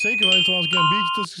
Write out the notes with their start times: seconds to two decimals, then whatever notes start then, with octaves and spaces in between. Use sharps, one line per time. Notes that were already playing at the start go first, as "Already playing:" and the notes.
Already playing: D#7
0.23 G7
0.32 F7
0.73 C6 F6 F7